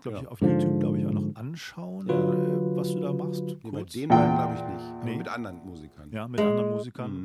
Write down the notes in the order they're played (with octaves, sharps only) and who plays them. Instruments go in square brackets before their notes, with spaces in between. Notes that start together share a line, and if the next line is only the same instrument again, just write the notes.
[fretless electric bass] G#2 D3 F3
[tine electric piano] D3 F#3 F4 F#4 B4
[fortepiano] E2 A#2 G5
[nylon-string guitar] G#3